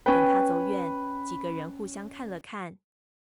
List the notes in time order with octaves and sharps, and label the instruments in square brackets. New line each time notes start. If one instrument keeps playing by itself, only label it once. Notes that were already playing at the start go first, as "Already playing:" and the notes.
[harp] C#4 G5 [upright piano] B4